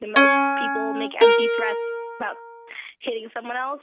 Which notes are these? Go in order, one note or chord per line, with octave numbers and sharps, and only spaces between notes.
C#4
A#4